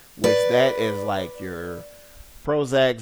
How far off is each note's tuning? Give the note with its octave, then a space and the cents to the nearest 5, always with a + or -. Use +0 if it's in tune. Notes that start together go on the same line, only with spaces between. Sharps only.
B4 +0 D5 +0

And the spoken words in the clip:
which that is like your Prozac,